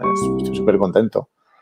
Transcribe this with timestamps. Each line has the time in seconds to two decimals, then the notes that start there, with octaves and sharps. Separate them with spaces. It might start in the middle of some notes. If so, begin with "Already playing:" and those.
0.03 G3 C#6
0.21 C2
0.40 G3
0.58 G3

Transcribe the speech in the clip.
Es, estoy súper contento,